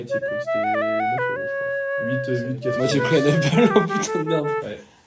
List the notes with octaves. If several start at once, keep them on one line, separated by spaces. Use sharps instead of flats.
C#5
C#5
D5
E5
F#5
D5
E5
F#5
B4
C#5
D5
E5
C#5
B4
D5
C#5
A4
G4
G4
A4
A4
A4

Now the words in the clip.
moitié prix. C'était 9 euros, je crois. 8, 8, 4 Moi j'ai pris à 9 balles, oh putain de merde. Ouais.